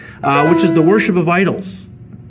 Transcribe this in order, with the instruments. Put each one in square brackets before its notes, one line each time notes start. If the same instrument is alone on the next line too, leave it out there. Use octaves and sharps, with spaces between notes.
[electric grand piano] F5
B4
E4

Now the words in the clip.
uh, which is the worship of idols.